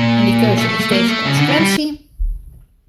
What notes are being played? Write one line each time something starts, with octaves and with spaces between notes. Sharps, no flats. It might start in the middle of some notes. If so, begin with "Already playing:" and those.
Already playing: A#2
A3
A3
A3
A#3
A3
C#3
D3
E3
G3